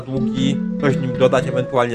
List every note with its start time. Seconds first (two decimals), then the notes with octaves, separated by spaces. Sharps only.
0.09 G4
0.17 A3
0.25 A4
0.37 F#3 A3 B4
0.80 A3
0.89 E3 G3
1.14 D3 F#3
1.38 C#3 E3 C#5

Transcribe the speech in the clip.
długi, coś nim dodać, ewentualnie